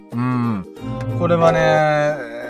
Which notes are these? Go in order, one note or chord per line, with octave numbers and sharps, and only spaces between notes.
A1 B2 C4
C4 G4 A4 C5 D5 F#5